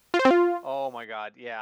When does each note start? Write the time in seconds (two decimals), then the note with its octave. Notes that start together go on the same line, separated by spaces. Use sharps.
0.14 F4
0.19 C5
0.25 C4
0.31 F4